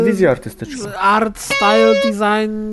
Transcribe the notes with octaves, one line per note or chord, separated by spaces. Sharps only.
C#5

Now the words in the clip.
y, wizja artystyczna. Art, style, design,